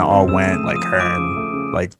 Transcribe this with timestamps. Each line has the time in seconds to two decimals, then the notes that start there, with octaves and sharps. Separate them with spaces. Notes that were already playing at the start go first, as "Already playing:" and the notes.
Already playing: D#3 G3 C4
0.11 C4
0.28 C#3 E6 E7
0.46 A3
0.53 D#6 D#7
0.64 F3
0.76 D#6 D#7
0.82 F3
1.00 F3 D6 D7
1.18 C#3
1.36 A3
1.53 C#3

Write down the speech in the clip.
of all went like her and like